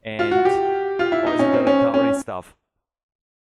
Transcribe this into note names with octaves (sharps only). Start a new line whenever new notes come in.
F4
F#4
G4
F4
E4
D#4
C#4
C4
C#4
C#4